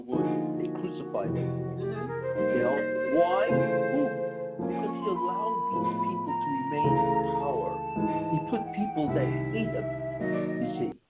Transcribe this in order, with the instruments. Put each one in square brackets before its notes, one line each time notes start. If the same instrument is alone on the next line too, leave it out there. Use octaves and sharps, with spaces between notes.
[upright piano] D3 F3 A#3 D#4 G#4 [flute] F#4
[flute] F4
F#4
[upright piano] F2 C3 E3
[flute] G4
G#4
A#4
C5
[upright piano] G3 A#3 D#4 [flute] C5
[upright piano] C#3 E3 A3 C#4 F4
F3 A#3 C#4
[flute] G#5
C#6
C6
B5
[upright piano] A2 F3 G#3 B3 E4
[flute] B5
A#5
[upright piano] C#2 C#3 E3 A3
[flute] A5
[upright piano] G#2 E3 G#3
[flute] G5
F#5
G5
F#5
[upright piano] C2 C3 D#3 [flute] E5
[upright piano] D#3 F#3 A#3 [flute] D#5
[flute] D5
D#5
F5
F#5